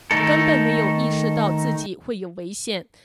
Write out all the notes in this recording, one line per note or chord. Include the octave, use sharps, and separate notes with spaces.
D#3 A3 D#4 A4